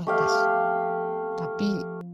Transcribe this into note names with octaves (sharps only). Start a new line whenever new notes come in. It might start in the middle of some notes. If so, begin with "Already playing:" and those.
A3 G4 F5